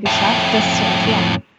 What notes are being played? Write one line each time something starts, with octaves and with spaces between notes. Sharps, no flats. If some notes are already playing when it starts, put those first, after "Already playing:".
F2 A2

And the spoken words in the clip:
geschafft, das zu erklären.